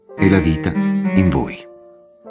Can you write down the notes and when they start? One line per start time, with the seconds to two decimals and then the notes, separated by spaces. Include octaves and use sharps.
0.18 D#3
0.75 G3
1.04 F#3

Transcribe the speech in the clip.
e la vita in voi.